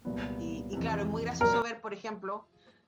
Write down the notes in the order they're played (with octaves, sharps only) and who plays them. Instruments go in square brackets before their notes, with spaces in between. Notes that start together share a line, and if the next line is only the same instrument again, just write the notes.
[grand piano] C2 A#2 F#3 B3
F2 C3 E3
[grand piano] A#2 F#3 A#3 [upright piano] A#4